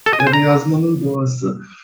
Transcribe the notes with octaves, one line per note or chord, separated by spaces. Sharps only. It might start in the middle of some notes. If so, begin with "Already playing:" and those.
A4
D#5
G#5
C5
A#5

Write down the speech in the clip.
ya da yazmanın doğası